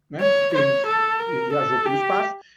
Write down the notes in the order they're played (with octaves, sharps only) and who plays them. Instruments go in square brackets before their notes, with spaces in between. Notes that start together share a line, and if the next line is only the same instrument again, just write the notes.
[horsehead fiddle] C#5
C#5
A4
A#4
A4
G4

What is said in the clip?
né, pênis e viajou pelo espaço